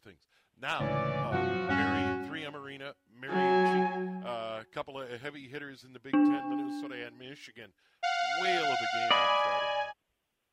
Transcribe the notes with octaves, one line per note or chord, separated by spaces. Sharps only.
C#2 A2 D3 E3 C#4 D5
G2 C3 F3 F#3 F#4
F1 G#2 G3 C#4 F#4
F#3 G#5
D4
F5 F#5
D5 D#5 G#5 B5